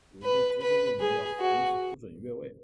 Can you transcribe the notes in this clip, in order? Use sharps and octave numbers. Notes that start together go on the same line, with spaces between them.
B4
B4
G#4
F#4